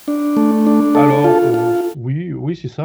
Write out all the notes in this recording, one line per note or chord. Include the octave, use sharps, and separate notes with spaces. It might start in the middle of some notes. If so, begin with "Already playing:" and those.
D4
A3
D4
A4
F4
F4